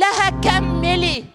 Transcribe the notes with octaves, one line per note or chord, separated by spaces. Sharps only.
A#1 C3